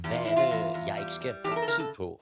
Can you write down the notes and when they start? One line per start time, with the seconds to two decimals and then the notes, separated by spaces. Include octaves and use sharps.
0.04 E2 G4
0.15 F4
0.25 E2 E4
0.36 F4
0.51 E2
0.74 E2
0.97 G3
1.21 G3
1.44 E2 G4
1.51 A4
1.56 A#4
1.62 A4
1.67 C#3 A#4
1.80 A4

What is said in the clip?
Hvad er det, jeg ikke skal bruge tid på?